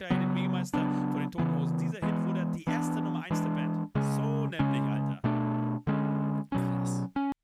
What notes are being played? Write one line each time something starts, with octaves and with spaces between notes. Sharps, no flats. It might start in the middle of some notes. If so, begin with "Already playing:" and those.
C#3 F#3 B3
C#3 F#3 B3 D4
C#3 E3 B3
E3 G#3 B3
E3 B3 D4
E3 G#3 D4
C#3 G#3 C#4
C#3 G#3 C#4
B2 A3 D4
D3 G#3 C#4
B2 F#3 C#4
C#4